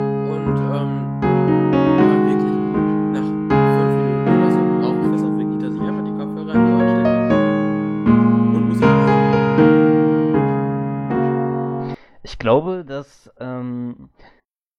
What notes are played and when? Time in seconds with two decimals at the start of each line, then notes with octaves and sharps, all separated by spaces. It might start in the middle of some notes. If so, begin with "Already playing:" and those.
Already playing: C#3 G#3 G#4
0.46 C#3 G#3
1.22 C#3 F#3 A#3 G#4
1.48 D#4
1.73 C#4
1.86 D#4
1.98 D#3 G#3 F#4
2.74 D#3 G#3
3.50 C#3 G#3 G#4
4.26 D#3 F#3 A#3
5.03 D#3 G#3
5.78 D#3 G#3
6.54 A#2 F#3 A#3 A#4
6.80 C#5
7.05 D#5
7.30 D#3 G#3 C#5
8.06 A#2 G#3
8.82 C#3 G#3 A#4
9.07 G#4
9.33 A#4
9.58 D#3 A#3 A#4
10.34 C#3 G#3 G#4
11.10 C#3 A#3 F#4